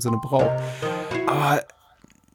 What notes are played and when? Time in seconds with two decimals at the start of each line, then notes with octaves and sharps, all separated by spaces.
0.06 G5 C6
0.39 C3 A#4 C5 D#5
0.82 D#3 F3 A#4 D#6 G7
1.11 E4 F#4 B5 C7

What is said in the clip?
Sinne braucht. Aber